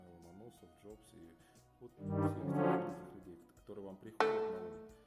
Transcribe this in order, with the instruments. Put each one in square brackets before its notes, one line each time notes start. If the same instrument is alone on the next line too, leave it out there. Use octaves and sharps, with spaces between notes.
[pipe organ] G2 D#3 G3
D3 F3 F#3 C#4
[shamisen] A3